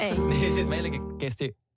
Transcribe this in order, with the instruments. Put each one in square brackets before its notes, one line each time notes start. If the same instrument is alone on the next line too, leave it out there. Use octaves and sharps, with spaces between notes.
[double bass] D#2 G3